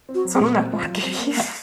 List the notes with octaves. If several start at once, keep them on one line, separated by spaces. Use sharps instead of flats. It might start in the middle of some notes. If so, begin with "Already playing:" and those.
C4
F#4
F#3
G#4
A#2
C4
F4
F#3
C4
A#3